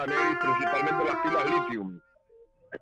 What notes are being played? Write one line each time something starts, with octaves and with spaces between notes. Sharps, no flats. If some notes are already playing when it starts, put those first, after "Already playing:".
G4
F4
F4
G4
F4
E4
G4
F4